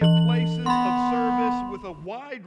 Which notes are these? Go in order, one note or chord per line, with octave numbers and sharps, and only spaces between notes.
E3 F#7
B3 B5 C6